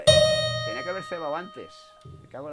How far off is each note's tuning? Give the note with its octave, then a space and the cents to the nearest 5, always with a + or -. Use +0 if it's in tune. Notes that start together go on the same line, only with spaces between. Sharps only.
D#5 +0